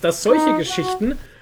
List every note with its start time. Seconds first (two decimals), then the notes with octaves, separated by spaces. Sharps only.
0.29 D#4
0.67 F#4